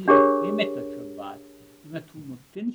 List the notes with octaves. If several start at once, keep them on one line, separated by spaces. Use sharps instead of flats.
D4 G4 G#4 A#4 C#5